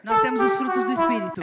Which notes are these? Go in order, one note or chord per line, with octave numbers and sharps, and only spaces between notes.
A4
G4
F#4
E4